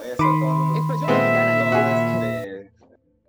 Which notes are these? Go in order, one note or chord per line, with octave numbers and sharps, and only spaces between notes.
D#3 B5 C6 D6
A#2 G#3 B3 C4 E5
F#4 G#4